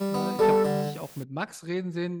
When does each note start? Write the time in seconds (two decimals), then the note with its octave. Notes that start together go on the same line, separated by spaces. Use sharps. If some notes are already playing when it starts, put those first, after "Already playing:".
Already playing: G3
0.14 B3
0.39 G3 A4
0.65 D3